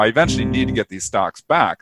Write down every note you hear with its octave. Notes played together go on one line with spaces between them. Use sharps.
C2 G#2 C3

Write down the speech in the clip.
I eventually need to get these stocks back.